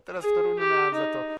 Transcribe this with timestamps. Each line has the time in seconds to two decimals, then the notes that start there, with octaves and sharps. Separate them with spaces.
0.21 G#4
0.59 G4
0.94 D#4